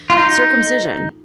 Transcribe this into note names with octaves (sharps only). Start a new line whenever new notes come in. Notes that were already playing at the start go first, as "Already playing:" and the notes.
F4
D#4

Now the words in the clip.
circumcision.